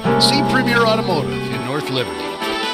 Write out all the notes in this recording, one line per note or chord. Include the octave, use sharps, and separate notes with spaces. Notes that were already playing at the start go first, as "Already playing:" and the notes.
C3 G3 G#3 A#3 C#4